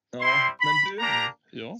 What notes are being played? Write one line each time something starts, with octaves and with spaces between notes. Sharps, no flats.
G3 C4 E4 C6
B5
A#3 D4 G4 A#5